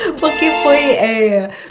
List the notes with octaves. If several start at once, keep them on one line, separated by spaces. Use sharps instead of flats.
A#3 F4 A4 F5 A5